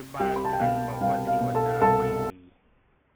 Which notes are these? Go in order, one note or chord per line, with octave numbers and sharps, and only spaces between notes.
C2 G4 G5
B5
A5
G5
B2 F5
C2 F5
F5
B2
A4 A5
C2 A4 A5